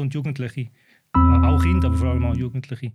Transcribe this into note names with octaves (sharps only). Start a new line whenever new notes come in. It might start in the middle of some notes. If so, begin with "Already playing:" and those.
E2 C4 B5 E6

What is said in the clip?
und Jugendliche, äh, auch Kinder, aber vor allem auch Jugendliche,